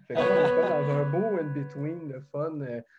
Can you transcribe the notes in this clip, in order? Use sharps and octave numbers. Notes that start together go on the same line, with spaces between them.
B3 B4 C#5